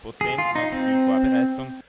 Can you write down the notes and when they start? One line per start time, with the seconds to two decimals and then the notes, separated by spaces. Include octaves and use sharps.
0.21 G#4
0.38 F4
0.55 D#4
0.72 C4